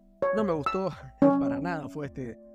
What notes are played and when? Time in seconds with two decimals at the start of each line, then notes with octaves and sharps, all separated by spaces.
0.22 C#5
0.66 E6
1.22 C#4